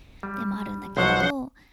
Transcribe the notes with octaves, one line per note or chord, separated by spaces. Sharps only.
G3
B1 F3 F#3 C5 F#5